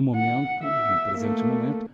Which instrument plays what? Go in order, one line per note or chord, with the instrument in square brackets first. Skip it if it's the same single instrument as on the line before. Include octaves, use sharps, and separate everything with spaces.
[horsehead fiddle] F#5
E5
A3 A#3